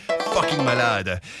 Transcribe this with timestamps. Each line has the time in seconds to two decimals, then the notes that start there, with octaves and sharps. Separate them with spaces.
0.09 E3 E5
0.20 G4
0.26 A3
0.32 A4
0.42 E3 E4
0.51 G4
0.59 C4 A4
0.67 C5
0.76 E3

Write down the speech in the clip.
Fucking malade.